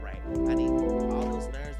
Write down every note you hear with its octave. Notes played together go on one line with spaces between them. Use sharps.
C3 G3 C4 E4
A3 C4 F#4 B4